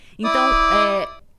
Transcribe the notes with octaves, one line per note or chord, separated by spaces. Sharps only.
E4 D5 D#6